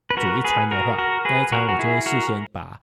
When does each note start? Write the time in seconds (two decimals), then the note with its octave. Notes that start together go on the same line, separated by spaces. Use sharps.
0.10 B4
0.17 F#4 A#4
0.44 G#4 B4
0.71 F#4 A#4
0.98 F#4 A#4
1.25 G#4 B4
1.52 F#4 A#4
1.69 F#4
1.79 E4 G#4
2.06 F#4 A#4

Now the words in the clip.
煮一餐的话，那一餐我就会事先把